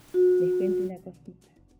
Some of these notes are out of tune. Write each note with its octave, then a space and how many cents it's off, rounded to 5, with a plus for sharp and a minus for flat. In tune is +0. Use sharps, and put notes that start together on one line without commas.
F#4 -30